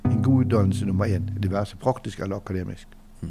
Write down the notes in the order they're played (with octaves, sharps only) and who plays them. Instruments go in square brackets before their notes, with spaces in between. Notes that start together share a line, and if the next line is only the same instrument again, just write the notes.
[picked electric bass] G2 C3 B3